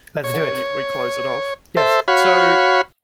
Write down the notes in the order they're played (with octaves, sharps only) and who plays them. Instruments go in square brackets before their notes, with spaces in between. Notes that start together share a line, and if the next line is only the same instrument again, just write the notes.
[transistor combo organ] C#5
A4 C5 E5
F#4 C#5 F5 B5